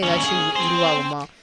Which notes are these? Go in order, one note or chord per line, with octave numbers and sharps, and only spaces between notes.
D#2 C#4
G#4
C4 C5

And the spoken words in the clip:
ஏதாச்சும் உருவாகுமா?